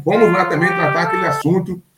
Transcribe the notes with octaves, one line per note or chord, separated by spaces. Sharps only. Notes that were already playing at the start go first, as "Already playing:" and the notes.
F4
G4
A4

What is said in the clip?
fomos lá também tratar aquele assunto